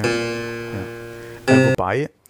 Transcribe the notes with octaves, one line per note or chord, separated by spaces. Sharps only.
A#2
C3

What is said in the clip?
ja. Äh, wobei,